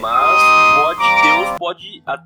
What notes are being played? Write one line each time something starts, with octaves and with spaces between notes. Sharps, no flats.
C4 D#4 G4 C6 D#6
G3 C4 F4 A#5 D6